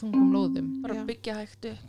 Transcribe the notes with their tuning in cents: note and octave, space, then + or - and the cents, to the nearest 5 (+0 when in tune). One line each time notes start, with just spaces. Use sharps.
C4 +30